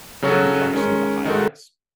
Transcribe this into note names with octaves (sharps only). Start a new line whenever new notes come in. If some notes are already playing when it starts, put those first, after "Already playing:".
C#3 F#3 C#4 F#4 A4
D#3 G#3 C#4
D#3 G#3 D#4 F#4 A4